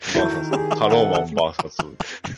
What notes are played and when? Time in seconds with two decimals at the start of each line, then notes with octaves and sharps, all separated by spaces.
0.15 D#3 E4 F#4 A4 A#4 G6
0.51 G4 G#4
0.84 C3 A4 F#5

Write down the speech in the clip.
バーサス、タローマンバーサス、